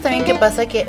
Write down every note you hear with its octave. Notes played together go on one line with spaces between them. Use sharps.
E4
E3
F4
D4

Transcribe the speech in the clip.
también que pasa que